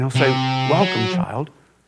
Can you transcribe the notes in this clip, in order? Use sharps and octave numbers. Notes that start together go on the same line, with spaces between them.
C3
F#3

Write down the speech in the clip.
he'll say, Welcome, child.